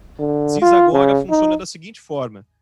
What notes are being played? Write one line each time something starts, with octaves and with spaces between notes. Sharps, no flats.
D3
F4
C#3
D#4